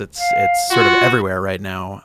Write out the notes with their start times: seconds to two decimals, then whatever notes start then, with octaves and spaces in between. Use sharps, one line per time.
0.18 F5
0.71 F4 F#4